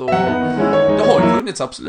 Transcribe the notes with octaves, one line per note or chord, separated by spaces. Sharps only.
E5
F#3 F#5
B3 D#4
D#3
G#3 C#4 E4
D#3 C#5
G#3 D#4
D#3 C#5
F#3 A#3 E4